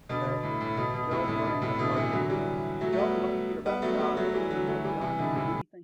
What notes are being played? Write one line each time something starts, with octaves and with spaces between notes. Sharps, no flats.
B2 D3
B2
A2
A2
B2
B2
A2 C3
A2
B2
A2 C3
B2 D3
C3 E3
D3 F#3
E3 G3
F#3 A3
A3
G3 B3
G3 B3
F#3 A3
G3 B3
F#3 A3
E3 G3
D3 F#3
F#3 A3
E3 G3
C3 E3
B2 D3
A2 C3